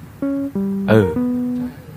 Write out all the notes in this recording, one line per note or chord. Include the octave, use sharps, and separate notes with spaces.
C#4
G3
A#4
B3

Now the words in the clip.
เออ